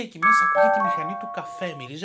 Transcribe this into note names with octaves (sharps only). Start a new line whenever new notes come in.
D6 E6 G#6 C#7
D5 G5 A5 G6
F5 C#6